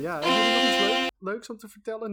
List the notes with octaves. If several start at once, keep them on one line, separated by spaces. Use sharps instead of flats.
C4 F4